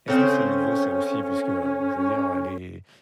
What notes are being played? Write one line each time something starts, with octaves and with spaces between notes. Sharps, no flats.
C#3 C4 C#4 A4 C#5